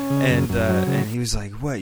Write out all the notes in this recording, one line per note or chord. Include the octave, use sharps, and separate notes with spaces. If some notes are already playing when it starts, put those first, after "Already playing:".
Already playing: C#4
C#3
F#2
F#2
F#3
C#3